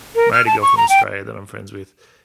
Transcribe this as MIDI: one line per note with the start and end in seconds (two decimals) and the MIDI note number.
0.15 0.32 70
0.32 0.43 89
0.46 0.56 81
0.62 0.75 85
0.77 0.88 82
0.89 1.01 79